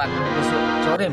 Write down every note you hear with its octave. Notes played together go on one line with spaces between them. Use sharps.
D3 F3 B3 C4 G#4 C5
A#3 D#4 F4 G4 B4